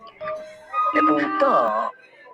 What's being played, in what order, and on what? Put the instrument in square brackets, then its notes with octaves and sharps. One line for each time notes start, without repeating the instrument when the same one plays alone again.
[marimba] D#5
[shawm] D#6
[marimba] D4 D#4 [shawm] D#6
[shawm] G4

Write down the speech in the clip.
Et pourtant,